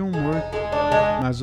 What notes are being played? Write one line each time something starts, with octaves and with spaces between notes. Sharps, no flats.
G#3
D#4
G#3
D4
G#3